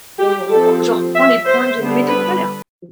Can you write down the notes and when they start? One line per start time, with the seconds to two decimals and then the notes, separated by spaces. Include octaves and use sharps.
0.19 G4
0.51 F3 C4 A4
1.15 E5
1.45 C5
1.77 D3 G3 B3 D4
2.09 B4